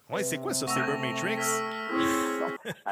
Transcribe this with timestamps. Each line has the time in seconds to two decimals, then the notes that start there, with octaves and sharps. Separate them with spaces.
0.14 C3 B4
0.67 A3 F#5 G5 C#6 E6 A#6 F7
1.38 A4 E6 F6 B6
1.89 C4 E4 G#4 C#5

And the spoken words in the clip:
Ouais, c'est quoi ça, Saber Matrix? Bon, euh,